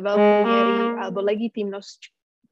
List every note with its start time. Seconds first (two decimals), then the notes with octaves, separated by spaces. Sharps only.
0.15 G#3
0.47 A#3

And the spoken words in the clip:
veľkej miery, alebo legitimnosť